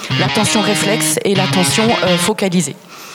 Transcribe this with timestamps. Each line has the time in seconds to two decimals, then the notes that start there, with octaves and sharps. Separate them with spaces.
0.11 C3
0.28 C#3
0.46 D#3
1.36 C#3
1.54 C#3
1.71 C#3
1.89 F3
2.07 F3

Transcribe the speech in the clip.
l'attention réflexe et l'attention focalisée.